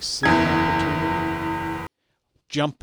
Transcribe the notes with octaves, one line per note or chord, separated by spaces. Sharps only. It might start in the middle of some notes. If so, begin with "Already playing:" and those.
F#1 E2 G#6